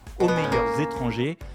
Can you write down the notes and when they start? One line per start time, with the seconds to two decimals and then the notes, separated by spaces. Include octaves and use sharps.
0.20 B2
0.28 B3
0.36 C#4
0.44 A2
0.52 A#3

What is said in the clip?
aux meilleurs étrangers?